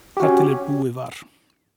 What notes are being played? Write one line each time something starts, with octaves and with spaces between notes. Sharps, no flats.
C#4 F#4 G4